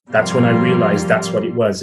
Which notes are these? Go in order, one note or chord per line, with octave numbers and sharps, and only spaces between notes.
G#2 C3 F3 G3 A#3 F4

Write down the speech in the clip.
That's when I realized that's what it was.